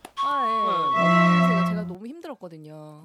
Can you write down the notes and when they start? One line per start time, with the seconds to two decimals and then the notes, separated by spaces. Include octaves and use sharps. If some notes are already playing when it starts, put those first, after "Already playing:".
0.17 C#6
0.95 F3 E5